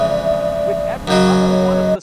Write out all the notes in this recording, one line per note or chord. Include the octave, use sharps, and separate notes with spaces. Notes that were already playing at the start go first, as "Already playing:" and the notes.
Already playing: F2 C#3 E3 G#3 D5 E5
F#2 C#3 F#3 C#5 D#5
C#5 D#5